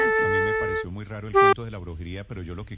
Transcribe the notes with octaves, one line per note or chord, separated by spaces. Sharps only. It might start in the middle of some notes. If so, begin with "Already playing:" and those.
Already playing: A4
G4